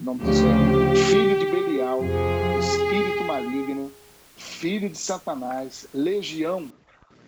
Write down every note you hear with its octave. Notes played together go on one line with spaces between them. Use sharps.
D2 C#3 F3 G4
F2 C3 F3 G#4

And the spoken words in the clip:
nome disso é filho de Belial, espírito maligno, filho de Satanás, legião.